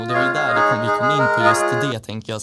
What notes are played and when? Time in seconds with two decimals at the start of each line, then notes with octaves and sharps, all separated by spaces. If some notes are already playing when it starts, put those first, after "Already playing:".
Already playing: F4
0.09 D#5
0.13 G#3 C#5 F5
0.35 G#3 C#5 F5
0.48 D#5
0.55 D#4 G#4 C#5
0.77 G#3
0.87 G#4
0.98 G#3 G#4
1.18 G#3 A#4
1.39 F4
1.45 D#5
1.49 G#4 C#5
1.59 G#3